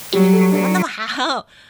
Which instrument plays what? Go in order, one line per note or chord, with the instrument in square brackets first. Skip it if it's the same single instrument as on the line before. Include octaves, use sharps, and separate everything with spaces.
[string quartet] F#3 [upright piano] G3
[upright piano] A4
[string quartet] F#3 [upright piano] D4